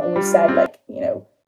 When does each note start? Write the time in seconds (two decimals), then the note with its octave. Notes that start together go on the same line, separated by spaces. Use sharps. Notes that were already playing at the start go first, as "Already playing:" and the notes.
Already playing: D4
0.16 G3 F4
0.48 C4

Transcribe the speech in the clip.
always said like you know